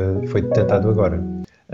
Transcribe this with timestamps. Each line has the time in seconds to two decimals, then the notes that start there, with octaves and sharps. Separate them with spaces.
0.15 B2 G#4
0.36 B2
0.42 B4
0.51 C#5
0.56 F#3 B4
0.69 F#5
0.75 F#3
0.95 E2
1.15 F#3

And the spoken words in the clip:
foi detectado agora,